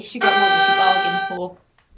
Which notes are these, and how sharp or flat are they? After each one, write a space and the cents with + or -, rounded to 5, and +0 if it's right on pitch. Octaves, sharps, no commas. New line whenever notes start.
G4 +5 G5 -20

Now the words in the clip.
She got more than she bargained for.